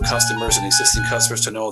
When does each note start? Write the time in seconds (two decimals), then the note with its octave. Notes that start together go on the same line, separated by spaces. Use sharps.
0.01 A#2 F5 G5
0.13 F#5 G#5
0.25 F#5 G#5
0.36 G#5 A#5
0.48 B2 G5 A5
0.71 F#5 G#5
0.93 A#2 F#5 G#5